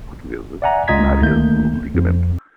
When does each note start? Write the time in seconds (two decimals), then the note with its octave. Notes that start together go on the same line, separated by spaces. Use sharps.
0.62 D5 E5 F#5 G#5 A#5
0.88 C#2 F4 D#5 A#5 G#6 B6
1.21 D2 D#3 A3 A#3 G6
1.94 F2